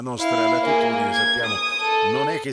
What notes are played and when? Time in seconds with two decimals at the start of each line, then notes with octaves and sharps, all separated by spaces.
0.18 E4 F5
0.62 A#3 G#4
1.13 G#6
1.44 D#6
1.80 A4